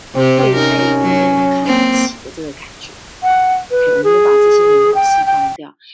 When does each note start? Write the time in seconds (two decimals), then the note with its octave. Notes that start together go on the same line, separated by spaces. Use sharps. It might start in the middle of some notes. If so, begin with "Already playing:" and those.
0.15 C3 C4 G4
0.54 C#4 D#4 A#4
1.01 F#3
1.66 A#3 C4
3.23 F#5
3.71 B4
4.04 G#4
4.95 G5
5.26 G5